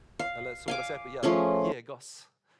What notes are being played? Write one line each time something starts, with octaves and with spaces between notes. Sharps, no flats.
F5
F5 G#5 D6
F3 A3 C#4 G#4